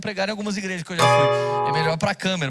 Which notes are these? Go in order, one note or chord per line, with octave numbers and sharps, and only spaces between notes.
B2 G#4 D5 G#5